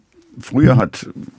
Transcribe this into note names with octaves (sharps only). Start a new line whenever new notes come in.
C3 F#3